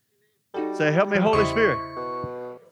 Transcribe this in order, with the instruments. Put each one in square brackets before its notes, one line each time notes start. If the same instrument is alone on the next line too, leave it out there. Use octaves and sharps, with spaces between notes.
[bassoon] G3 [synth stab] D#4 F#4 A4
[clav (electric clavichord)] F3
[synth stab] E2 C#3 B6 [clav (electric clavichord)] E4 C5 D#5 [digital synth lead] C#6
[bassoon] B2